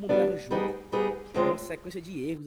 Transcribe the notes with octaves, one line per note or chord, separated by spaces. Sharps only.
G3 B3 D4
G3 B3 D#4 G#4
G3 B3 D#4 G#4
F#2 D3 F3 G#3 C4